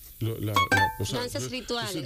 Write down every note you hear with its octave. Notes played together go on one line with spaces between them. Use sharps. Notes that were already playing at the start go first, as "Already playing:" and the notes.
C#6
G5
A5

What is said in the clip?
Lo- la- la- o sea, Danzas rituales.